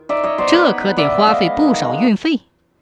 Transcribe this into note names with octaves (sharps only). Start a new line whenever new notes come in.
D#4 D5 E5
C#5 D#5
B3 C5 D5
B4 C#5
B3
B3 D5 E5
G#3 D#5 F5
D#3
G#3